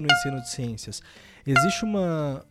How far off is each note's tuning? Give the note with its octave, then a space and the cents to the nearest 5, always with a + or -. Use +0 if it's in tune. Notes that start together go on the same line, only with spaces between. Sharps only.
F5 +25
F5 -20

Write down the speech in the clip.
no ensino de ciências. Existe uma,